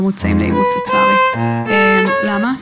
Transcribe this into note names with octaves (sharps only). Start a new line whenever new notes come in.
F2
B4
C5
A#2
A4
C#5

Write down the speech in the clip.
מוצאים לאימוץ לצערי. אה, למה?